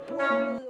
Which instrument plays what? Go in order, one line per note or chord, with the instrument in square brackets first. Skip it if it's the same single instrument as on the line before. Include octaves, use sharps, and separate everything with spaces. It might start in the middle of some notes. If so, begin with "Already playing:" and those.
Already playing: [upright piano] C#5
E4
[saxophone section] C#4
[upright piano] A#3